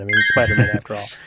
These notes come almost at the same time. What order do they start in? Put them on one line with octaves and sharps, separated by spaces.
C7 G#6 G6 A#6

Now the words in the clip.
I mean, Spider Man after all.